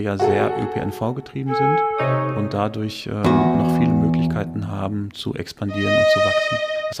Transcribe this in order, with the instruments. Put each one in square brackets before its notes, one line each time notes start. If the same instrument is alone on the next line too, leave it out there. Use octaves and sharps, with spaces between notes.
[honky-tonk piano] F#4 G#4 A4
[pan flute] A4 [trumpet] G#5
[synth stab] C3 D#4 D#6 [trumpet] C#5
[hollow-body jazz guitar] E2 F#4
[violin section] D#5